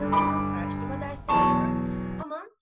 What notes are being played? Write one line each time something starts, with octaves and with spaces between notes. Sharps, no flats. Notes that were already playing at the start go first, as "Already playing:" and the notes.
Already playing: G1 G2 D3
B5 D6
E2 B2 F#3 A5 C#6